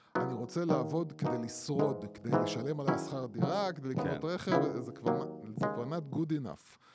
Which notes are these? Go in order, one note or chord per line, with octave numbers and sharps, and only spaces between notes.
C#3 F#3 B3 E4
D#2 D#3 A#3
B2 A#3 D#4 F#4
G#2 E3 G#3 D#4
G#2 E3 G#3
E2 D#3 F#3 C#4 E4
E2 C#3 F#3
D#2 C#3 G#3 B3
C#2 C#3 E3 B3 E4
D#2 D#3 F#3 A#3
D#2 C#3 G#3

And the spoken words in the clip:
אני רוצה לעבוד כדי לשרוד, כדי לשלם על השכר דירה, כדי לקנות כן. רכב, זה כבר, זה כבר not good enough.